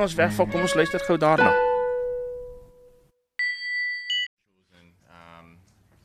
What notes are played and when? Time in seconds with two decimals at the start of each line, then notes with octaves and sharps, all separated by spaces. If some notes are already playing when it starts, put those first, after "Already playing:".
0.15 G#2
0.49 C#5
1.38 B4 A5
3.39 B6
4.10 F#7